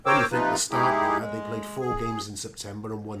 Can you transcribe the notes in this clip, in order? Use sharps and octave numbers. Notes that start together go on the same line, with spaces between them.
A#4 C5 C#5 G5 D6 E6
C3 F3 D#4 F4 B4
G#3 D#4 E4 G4 G#4
G#3
G#4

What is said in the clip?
when you think the start they had, they played four games in September and won